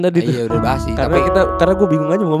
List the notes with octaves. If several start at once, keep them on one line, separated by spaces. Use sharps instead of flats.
G#1 D2 E4
F#3 B3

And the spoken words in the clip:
tadi tuh. iya udah bahas sih, Karena tapi kita karena gue bingung aja mau